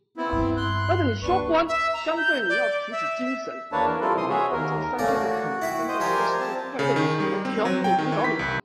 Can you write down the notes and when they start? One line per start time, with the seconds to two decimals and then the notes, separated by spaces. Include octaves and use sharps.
0.17 B3 C4 E4
0.32 G2
0.57 C6 F#6
1.22 D#2 D4 B4 C#6
1.68 E5
1.94 A#5
2.17 G6
2.49 D5
2.91 E5
3.72 E2 A#3 D4 B4 C#5 A5
3.86 A#4
4.01 G3 C4 E4 F4 A4
4.17 C3 E3 C6 D#6
4.30 F#4 G#4 C#5 E5
4.53 D#2 A#4
4.99 A1 A3 A#3 C#4 D5
5.12 F#4
5.62 E4 E5 G5
5.88 C5 D#5
6.00 F3 G3 G4 A#4 C5 G#5
6.40 C4 A5
6.79 C#3
6.96 D#3
7.20 G3
7.45 C4
7.65 F#3
7.84 G5
7.99 D#3
8.12 E3
8.24 B6
8.39 C2